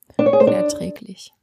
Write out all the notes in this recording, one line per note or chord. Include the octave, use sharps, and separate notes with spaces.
D4
C#5
G#4
C5
D4